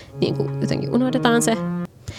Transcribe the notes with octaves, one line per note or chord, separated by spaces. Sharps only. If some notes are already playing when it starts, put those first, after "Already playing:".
C#3
D#3
F3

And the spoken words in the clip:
niin kuin jotenkin unohdetaan se.